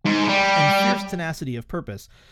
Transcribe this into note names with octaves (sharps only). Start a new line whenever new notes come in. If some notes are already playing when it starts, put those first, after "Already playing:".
G#2
G#3
G3